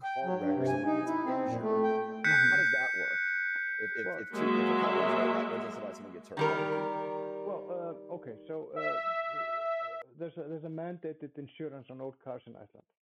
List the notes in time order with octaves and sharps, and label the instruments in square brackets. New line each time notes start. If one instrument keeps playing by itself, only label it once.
[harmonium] G5
F#3
G2
C3
G#5
D#4
E4
C4
A#2
A3
G5
[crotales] F#6 G6 B6 C#7
[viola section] F#3 G#3 A#3 F#4 E5
[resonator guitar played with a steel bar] D#3 G3 A#4
[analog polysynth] E5